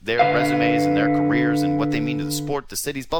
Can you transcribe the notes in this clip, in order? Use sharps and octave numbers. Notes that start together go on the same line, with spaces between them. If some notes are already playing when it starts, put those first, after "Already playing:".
D3 B4 F5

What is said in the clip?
their resumes and their careers and what they mean to the sport, the cities, blah,